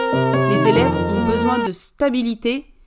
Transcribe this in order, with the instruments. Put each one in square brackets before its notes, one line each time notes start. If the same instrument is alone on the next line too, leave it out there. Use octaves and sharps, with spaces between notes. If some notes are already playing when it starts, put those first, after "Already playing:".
Already playing: [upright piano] C4 [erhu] A#4
[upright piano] C3
[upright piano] C3 [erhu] C#5
[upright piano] D#3
[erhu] A#4
[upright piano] F2
[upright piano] F2 [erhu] A#4
[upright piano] A#3
A#3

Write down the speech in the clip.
Les élèves ont besoin de stabilité